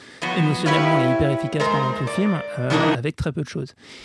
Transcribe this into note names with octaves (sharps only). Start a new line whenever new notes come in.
F3 F#3 B3 F#4
E4 G4 B4 C#5 F5
G#3 A#4 C5
D5
D#3 E3 A#3 D4 D#4 A#4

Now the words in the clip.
émotionnellement est hyper efficace pendant tout le film avec très peu de choses